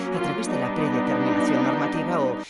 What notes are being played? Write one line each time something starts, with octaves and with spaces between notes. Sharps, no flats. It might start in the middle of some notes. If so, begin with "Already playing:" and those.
Already playing: F#3 A#3 C#4
F4
G3 B3 D4 D#4